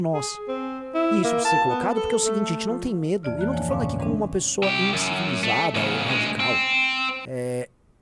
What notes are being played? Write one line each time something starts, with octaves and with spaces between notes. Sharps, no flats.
G#4
C4
E4
A#3
A5
B3
A4
A3
F3
F2 E3 D5 F6
F2 E3 A#3 A5 F#6
D2 A#2 F3 C#5 G#5 A5
G#2 B2 D3 F5 C6 D6
C#4 C#5
E3 G3 G#3 C4 D4
C2 G4
F#2
A3
E2 C#3
D2 G#3
C4